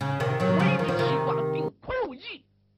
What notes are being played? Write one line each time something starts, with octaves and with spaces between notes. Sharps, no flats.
C#3
C3 D#3
D#3 F#3
C#3 F3
D#3
F3
C3 D#3